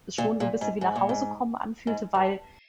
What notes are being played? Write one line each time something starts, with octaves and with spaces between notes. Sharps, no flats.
A#2
A#2
G#2
G#2
A#2
G#2
G#2
G2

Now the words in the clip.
schon so ein bisschen wie nach Hause kommen anfühlte, weil